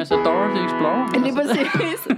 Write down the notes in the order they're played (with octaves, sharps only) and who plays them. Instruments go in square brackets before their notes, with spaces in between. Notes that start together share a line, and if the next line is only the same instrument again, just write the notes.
[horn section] B2 E3 [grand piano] G#4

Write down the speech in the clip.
Altså, Dora the Explorer. Lige Altså, præcis.